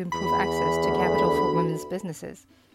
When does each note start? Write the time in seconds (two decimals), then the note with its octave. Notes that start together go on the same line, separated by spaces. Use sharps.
0.12 E2 B5
0.84 D2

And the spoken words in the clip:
improve access to capital for women's businesses.